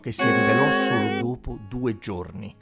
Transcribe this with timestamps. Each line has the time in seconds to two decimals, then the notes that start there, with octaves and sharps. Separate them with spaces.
0.19 G#3 C4 F#4 G#4 A#4 C#5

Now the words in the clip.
che si rivelò solo dopo due giorni.